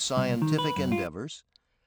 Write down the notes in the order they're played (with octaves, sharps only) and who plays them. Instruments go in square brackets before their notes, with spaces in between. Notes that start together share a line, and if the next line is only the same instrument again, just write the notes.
[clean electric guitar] C2
D#3
B4
F#2
F4